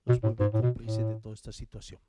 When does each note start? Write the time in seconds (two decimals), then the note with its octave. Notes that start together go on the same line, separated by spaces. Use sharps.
0.09 B2
0.23 A2
0.39 G#2
0.54 A2
0.62 B2
0.86 A2